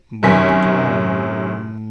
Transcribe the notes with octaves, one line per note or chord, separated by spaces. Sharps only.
F#2 C3 D#3 C#5 G#5 B6